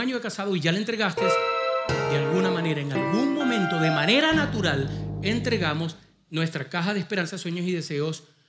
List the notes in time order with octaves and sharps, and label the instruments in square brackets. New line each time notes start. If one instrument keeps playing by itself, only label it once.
[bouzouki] A#4 [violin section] C5 E5 E6
[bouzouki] C#3 [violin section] A3 D#4 [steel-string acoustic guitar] A#4
[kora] G3 [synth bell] E4
[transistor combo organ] F5 G5
[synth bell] E5
[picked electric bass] G#1 D#3 G3